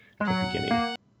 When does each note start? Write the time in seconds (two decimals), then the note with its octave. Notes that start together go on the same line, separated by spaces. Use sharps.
0.21 G#3
0.27 F#3 F#5
0.71 A#3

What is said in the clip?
at the beginning.